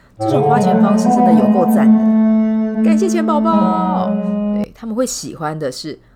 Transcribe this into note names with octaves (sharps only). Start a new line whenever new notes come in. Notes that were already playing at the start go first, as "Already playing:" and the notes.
A2
C#3
D3
G#3
F#3
A3
G#3
A3
B3
B3
A3
G#3
B3
A3
A3
A3
G#3
F#3
G#3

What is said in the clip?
这种花钱方式真的有够赞的，感谢钱宝宝。对，他们会喜欢的是